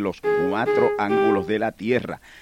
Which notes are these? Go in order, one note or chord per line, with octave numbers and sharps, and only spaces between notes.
G#4
G#4
G4